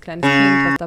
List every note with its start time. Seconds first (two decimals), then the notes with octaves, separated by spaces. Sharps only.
0.23 C#3